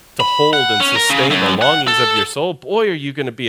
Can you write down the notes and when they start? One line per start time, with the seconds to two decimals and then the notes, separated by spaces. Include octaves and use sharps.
0.20 B5
0.53 F#5
0.80 C#4
0.96 A#4
1.09 C#3
1.30 F#2
1.62 F#5
1.88 A4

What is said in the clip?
to hold and sustain the longings of your soul, boy, are you going to be